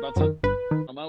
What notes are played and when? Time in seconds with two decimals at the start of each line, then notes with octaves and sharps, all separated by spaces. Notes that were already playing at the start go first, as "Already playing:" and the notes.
Already playing: A#4
0.16 F#2 D#3
0.43 G1 B4
0.71 D#3